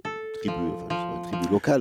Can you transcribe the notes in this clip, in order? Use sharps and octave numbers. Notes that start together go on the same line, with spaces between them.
A4
F3
F3
F3